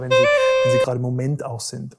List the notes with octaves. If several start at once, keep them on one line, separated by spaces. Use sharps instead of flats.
C5
D5
C5